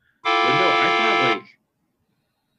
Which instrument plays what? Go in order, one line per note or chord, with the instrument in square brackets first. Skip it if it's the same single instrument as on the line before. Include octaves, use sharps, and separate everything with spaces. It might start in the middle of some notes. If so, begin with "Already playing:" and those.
[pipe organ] E4 F4 A4 F5 G5 D6